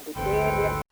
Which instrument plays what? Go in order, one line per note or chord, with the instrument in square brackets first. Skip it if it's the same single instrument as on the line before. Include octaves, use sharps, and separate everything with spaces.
[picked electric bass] G#1 D2 [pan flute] A4 [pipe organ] B4 C5 [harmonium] G5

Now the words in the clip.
do Temer,